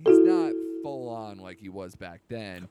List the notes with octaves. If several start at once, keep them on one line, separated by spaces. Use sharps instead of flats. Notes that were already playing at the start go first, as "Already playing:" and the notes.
E4 F#4 A4